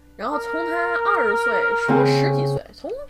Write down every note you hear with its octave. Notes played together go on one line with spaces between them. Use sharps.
A#4
C#3 C4 C#4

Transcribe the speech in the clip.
然后从他二十岁说十几岁，从